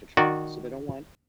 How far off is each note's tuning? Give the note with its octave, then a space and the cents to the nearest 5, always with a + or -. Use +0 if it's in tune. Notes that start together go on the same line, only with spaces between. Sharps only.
D#3 -15 F#4 -15 D5 +0